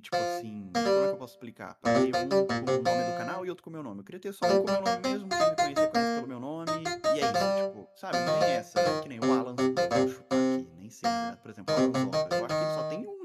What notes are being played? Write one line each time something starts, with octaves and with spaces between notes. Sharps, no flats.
F3
A#3
G3
A#2
C3
F3
G3
A#2
C3
F3
F3
G3
G3
A#3
C4
F4
D#4
F4
D#4
A#3
D#4
F4
D#4
A#3
F3
G3
F3
D#3
F3
F3
D#3
C3
C3
F3
A#2
C3
C3
A#3
D#3
C3
C3
D#3
F3
D#3